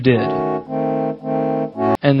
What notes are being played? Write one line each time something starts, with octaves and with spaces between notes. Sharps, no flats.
D#3 A3 C#4 F#4
D#3 A3 C4
D#3 A3 C4
A2 A3 C#4 F#4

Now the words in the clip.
did. And